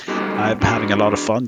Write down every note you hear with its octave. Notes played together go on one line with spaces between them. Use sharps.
G3 B3 D#4 F#4 G4 A4
D4 F#4 G#4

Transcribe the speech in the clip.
I'm having a lot of fun